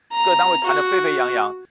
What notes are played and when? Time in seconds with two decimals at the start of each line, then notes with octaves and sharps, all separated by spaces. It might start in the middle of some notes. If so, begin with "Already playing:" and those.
0.12 A#5
0.64 F#4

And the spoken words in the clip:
各单位传得沸沸扬扬。